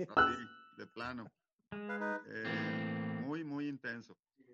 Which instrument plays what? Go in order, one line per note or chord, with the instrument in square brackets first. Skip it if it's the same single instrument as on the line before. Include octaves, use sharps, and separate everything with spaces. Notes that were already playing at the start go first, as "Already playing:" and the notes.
[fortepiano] E6 F#6
[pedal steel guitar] G#3
[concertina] B4 F5
D#4 B4
[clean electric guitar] A2 E3 A#3 C4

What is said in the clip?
así, de plano. Eh, muy, muy intenso.